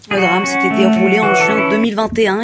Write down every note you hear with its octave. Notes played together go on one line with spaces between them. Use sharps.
G#4
F#3 F#4
C#4
A3
F#3
E3 F#4
A4
C#4
E4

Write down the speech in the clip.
Le drame s'était déroulé en juin 2021.